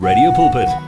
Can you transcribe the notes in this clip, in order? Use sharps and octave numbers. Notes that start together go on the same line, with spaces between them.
F#5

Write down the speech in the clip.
Radio Pulpit